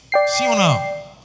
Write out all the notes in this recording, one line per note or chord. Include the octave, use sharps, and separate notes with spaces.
D5 G5 C7